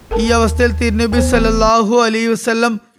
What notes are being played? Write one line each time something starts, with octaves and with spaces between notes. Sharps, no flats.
G1 A4 A#4 A5
D#2
D#2 B3 C5
E1 E3 B3